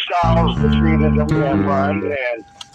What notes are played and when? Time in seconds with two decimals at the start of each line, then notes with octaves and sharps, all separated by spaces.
0.24 A#1
0.57 D2
1.31 D#3
1.53 G2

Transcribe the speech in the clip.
Styles defeated him and won, and